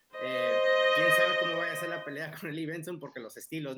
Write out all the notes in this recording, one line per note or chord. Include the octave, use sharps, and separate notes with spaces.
C5 D#5